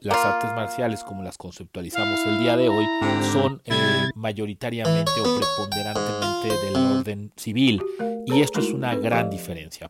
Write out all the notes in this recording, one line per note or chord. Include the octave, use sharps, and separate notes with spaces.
A#3 F4
E4 F5
A#5
G#2 D3 C4 G4
C3 G3 E4 G#6 A6
E3
C#5
B3
C#5
G5
G#2
F4
C5
C3
F#4 G4
A3 A#4 F5
G#4 A4 B4 C#5 A5 A#5
G#3 A3 D#4 E4 F#4 A#4
C4 D#4 A4 B4
F3 G4 A4 D5 D#5 F5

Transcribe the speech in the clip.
las artes marciales como las conceptualizamos el día de hoy son eh, mayoritariamente o preponderantemente del orden civil y esto es una gran diferencia.